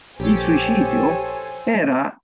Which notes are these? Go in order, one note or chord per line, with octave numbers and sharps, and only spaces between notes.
A#1 G4 A4 C5 C#5 G#5